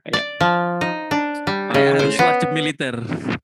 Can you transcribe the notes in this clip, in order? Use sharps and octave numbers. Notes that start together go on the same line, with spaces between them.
D5
F3
D#4
D4
G3
C#3
C5
B3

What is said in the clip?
kayak kayak uh, harus ya? wajib militer.